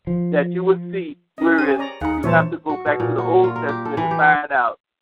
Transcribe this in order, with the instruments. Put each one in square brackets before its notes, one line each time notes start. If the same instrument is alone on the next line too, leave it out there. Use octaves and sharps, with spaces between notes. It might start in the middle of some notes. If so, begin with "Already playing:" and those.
[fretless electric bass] F3
[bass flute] C#4 [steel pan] A#4 D#5
[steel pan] G4 G#4 C5 [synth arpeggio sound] D#7
[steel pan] C#5 D5 A#5
[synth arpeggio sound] D#2 [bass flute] D#4 [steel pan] G#4 F#5 [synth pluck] F5 A#5
[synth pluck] A#2 E3 [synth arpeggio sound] G3 D4 [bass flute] C5 [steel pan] C#5 E5 A5
[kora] F#4
B2
A#2
F#4
F4
A#4
G4
A4
E3
G4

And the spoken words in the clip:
that you would see whereas you have to go back to the Old Testament to find out